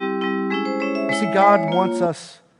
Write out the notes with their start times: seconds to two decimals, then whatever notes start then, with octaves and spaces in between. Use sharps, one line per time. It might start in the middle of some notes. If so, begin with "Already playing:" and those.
Already playing: G3 C4 E4 G4
0.21 G3 C4 E4
0.50 G#3 C#4 E4 G#4
0.65 C5
0.80 G#3 C#4 E4 C#5
0.95 E5
1.09 G#3 E4 C#5
1.24 E5
1.39 G#3 E4 C#5
1.53 C#5
1.68 A#3 F4